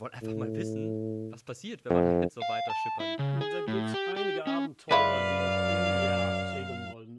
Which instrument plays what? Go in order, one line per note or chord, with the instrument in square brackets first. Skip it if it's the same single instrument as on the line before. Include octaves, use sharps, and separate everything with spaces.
[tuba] A2
F2
[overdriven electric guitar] F5
A5
E4
C#3
G#4
A2
G4
G4
C#4
[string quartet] F#2 F5 [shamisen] G#3 E4 F4 [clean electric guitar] B4 [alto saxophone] D5